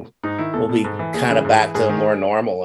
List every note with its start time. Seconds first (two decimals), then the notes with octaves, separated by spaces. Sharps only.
0.23 G#2 D#4
0.39 D#3 E4
0.54 E2 A4
0.69 B2
0.84 G#2
0.99 E3
1.14 D#2 G#4
1.29 C#3 E3
1.45 G#2
1.60 E3
1.75 G#2 G#4
1.89 D#3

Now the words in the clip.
we'll be kind of back to more normal.